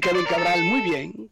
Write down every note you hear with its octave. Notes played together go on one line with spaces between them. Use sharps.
C5
D5
A#4
A4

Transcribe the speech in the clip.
Kevin Cabral, muy bien.